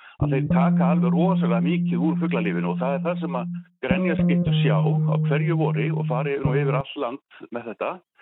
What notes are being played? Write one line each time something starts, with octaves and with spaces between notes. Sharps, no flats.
D3
F3
F#3
F3
D#3
D3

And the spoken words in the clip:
að þeir taka alveg rosalega mikið úr fugglalífinu og það er það sem að grenjaskittur sjá á hverju vori og fari nú yfir all land með þetta.